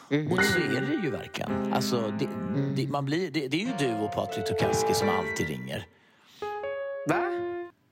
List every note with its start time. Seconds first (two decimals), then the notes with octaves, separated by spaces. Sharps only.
0.38 G4 F#6 A#6 C7
1.48 C3 G#3
3.65 F3 F#3 A#3
4.29 A4 E5 F#5
4.60 A1 G4 G#5
5.01 G3 A3 A#4 D5 B6
6.42 G#4
6.63 C#5
7.13 F4